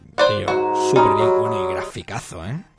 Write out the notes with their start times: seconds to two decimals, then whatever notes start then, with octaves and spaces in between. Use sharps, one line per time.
0.18 C5 D5 F#5
0.48 G#2 F#3 F#4 A#5
0.96 G3 G#3 C#4 D#4 D#5
1.20 F#3
1.45 F#3